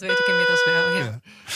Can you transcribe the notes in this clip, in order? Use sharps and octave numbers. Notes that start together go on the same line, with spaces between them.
B4